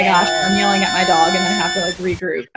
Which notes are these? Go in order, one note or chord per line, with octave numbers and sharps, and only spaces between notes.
F4 F#5 A6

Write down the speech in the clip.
yeah. gosh, I'm yelling at my dog and then I have to like regroup.